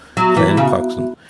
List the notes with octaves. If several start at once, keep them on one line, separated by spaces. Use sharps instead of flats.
F#3 B3 F#4 E5
E3
C#3 B3 F#4 E5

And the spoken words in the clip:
kleinen Praxen.